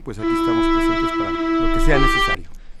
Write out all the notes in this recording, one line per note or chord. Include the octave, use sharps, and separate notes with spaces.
E4
E4
G4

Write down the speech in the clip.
Pues aquí estamos presentes para lo que sea necesario.